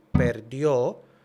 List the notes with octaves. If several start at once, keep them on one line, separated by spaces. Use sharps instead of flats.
E2 D3 F#3 B3